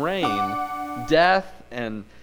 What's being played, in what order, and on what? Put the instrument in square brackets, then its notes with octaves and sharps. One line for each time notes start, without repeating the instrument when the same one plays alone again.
[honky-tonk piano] D4 F#5 D6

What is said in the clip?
reign, death and,